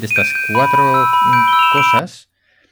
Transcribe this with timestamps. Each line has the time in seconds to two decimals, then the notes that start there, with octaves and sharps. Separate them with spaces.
0.11 D#7
0.16 G6 D7
0.35 G6
0.55 B5
0.74 B5
0.94 E6
1.13 B5
1.33 G6 D7
1.48 G7
1.53 E6
1.59 F7
1.63 E7
1.73 B5 D7